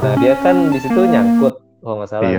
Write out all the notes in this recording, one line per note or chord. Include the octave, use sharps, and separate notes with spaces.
C3
C#4
A5
A#3